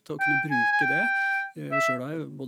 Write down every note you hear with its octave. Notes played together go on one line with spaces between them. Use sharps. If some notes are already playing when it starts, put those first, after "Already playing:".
G5
G#5
G#5
G5
E5